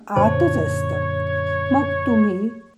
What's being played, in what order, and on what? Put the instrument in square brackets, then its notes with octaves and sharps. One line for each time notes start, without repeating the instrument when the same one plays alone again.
[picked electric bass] F#2 A#2 D3 [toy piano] C5 A5 [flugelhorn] C#5